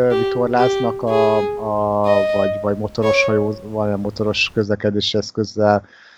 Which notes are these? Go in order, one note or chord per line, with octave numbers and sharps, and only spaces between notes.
G4
G4
G#4
D#5
C#5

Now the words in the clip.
vitorláznak a, a, vagy, vagy motoros hajó, vagy a motoros közlekedési eszközzel